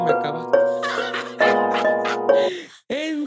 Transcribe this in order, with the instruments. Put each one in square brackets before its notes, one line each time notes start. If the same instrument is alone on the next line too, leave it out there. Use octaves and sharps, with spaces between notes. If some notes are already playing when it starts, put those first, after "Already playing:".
Already playing: [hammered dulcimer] B2 A#3 F4
[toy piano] B4
C#5
B4
[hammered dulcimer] A#2 G#3 B3 [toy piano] D#5
[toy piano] D#5
C#5